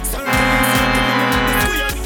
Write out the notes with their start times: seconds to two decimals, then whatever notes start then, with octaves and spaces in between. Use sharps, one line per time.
0.25 B2 G#3 C4 C5 C6
1.12 B4 B5
1.56 G#4 G#5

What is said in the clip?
circle him, circle him in the square.